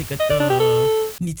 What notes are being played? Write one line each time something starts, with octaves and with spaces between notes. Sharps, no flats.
D#5
D5
D4
G4
A4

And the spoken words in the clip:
ik het uh, niet